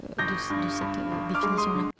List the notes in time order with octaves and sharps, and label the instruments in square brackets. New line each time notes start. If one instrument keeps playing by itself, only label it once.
[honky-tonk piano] G1 [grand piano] G6 A#6
[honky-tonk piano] G2
G2
G1
[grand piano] D6 F6
[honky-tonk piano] G#3
[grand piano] C6 D#6
[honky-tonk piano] D3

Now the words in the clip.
de, de, cette définition-là.